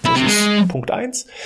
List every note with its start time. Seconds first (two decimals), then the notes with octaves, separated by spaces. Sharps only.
0.05 E4
0.16 C3
0.26 G#3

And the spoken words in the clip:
Das ist Punkt eins.